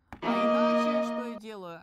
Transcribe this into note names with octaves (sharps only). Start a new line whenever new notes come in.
A#3 D#5